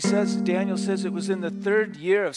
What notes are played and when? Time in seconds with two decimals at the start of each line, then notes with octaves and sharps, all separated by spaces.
0.04 G3 A#3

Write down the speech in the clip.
says, Daniel says, it was in the third year of